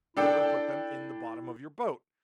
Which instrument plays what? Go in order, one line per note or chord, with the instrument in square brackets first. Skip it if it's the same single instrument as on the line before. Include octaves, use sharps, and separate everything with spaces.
[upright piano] D4 A4 G5 [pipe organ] E4